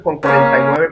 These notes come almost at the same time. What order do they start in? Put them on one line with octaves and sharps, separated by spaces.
C#3 C#4 A#3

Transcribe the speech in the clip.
con 49,